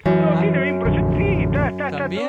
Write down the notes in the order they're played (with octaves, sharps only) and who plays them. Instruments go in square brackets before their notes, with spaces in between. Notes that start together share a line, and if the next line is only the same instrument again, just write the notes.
[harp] F#2 [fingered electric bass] E3
[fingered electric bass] A1 F2 D3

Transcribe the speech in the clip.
Eh, No, Ah. tiene un proyecto. Sí, está, está, está ¿También?